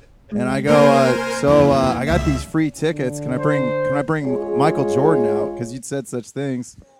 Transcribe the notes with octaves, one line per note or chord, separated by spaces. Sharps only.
G#3
C3 A#3 A#4 C5 G#5
F2 E3
C#2 E5
D3
C5
G#3 C#4 F4 G#4 C#5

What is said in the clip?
And I go, uh, so uh, I got these free tickets. Can I bring Can I bring Michael Jordan out? Because you'd said such things.